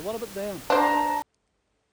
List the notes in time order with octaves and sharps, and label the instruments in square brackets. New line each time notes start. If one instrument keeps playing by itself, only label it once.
[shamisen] D4 C5 [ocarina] A5 [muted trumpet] A#5